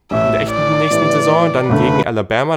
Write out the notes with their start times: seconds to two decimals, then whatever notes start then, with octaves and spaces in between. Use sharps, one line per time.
0.11 A1 A2 E3 E5
0.52 D5
0.90 A2 E3 B3 E4 G4
1.69 F#1 F#2 D3 A3 B4